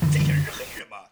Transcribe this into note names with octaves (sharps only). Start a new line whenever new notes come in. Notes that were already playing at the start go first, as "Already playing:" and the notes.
F#2 D3 E3
E3 G3